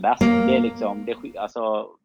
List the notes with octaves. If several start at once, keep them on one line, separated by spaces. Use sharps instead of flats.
A#3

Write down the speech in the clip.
bäst. Det är liksom, det, alltså